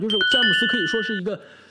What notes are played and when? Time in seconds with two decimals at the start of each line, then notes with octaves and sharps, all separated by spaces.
0.10 G7
0.21 F#6
0.32 F#7
0.43 A6
0.53 F7